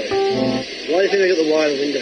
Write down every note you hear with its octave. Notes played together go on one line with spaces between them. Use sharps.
G4
C2 B2 A3 C4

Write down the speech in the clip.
Why do you think they got the wire in the window?